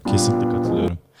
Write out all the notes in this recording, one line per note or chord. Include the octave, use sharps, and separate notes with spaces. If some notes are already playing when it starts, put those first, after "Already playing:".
A#2 G3 B3 D4
F3 G#3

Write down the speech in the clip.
Kesinlikle katılıyorum.